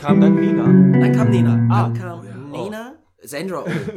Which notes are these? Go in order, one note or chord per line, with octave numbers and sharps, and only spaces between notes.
E3 G3
E4
C#3 F#3
B3
A#2